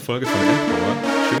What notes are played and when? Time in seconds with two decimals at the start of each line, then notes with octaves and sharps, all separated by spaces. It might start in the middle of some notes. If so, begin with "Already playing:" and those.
0.24 D4 E4 A4
0.67 A#3
1.03 C#4 D#4 A#4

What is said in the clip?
Folge von Npower. Schön,